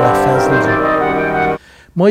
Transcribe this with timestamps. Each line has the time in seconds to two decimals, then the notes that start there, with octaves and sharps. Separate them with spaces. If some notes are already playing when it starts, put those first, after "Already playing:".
Already playing: G2 D3 G3 C4
0.34 F#2 D#3 G3 C4 A#4
0.50 C5
0.67 D5
0.83 D#5
1.00 F#2 D#3 G3 F#5
1.17 G5
1.33 F#5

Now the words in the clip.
la face de Dieu. Moi,